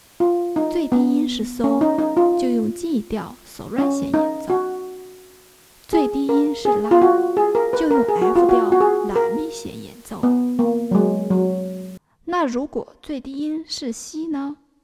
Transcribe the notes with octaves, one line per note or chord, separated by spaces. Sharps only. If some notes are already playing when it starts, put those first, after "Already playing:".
F4
D#4
B3
C#4
D#4
D#4
F4
C#4
D#4
F#4
G#4
A#4
G#4
F4
F#4
G#4
A#4
B4
A#4
G#4
F#4
F4
F#4
F#4
G#4
A#4
B3
A#3
F#3
G#3
F#3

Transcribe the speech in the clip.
最低音是嗦，就用 G 调嗦来弦演奏；最低音是拉，就用 F 调拉咪弦演奏。那如果最低音是西呢？